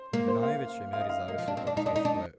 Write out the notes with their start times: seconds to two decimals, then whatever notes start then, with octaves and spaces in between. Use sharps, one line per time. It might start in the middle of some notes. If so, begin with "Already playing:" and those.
Already playing: C5
0.13 A#3
0.28 C5
0.43 F5
0.93 F5
1.00 D#5
1.09 F5
1.28 A#3 D#5
1.38 F3
1.48 D4
1.57 C4
1.67 D4
1.77 D#4
1.86 D4 D#5
1.96 D#4
2.05 D4